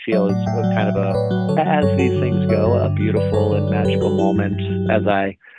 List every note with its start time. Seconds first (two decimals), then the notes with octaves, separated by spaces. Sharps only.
0.12 F#3 C#5 E5
0.29 A2 D5 F#5
0.46 A2 E5 G5
0.64 F#3
0.80 F#3
0.97 A2
1.11 C#5
1.14 A2 B4 D5
1.31 F#3
1.49 D3 A4 C#5
1.66 F#3
1.82 G2 A4 C#5
1.99 G2 F#4 A4
2.16 D3
2.32 F#3
2.49 G2 C#5 E5
2.66 G2
2.83 D3
3.00 F#3
3.17 G2 B4 D5
3.34 G2 A4 C#5
3.51 D3
3.67 F#3
3.85 G2 G4 B4
4.01 G2 F#4 A4
4.18 F#3 E4 G4
4.36 G2
4.53 G2
4.70 F#3
4.86 F#3